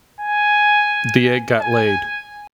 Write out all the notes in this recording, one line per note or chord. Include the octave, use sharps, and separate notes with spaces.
G#5
G#5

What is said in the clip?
The egg got laid.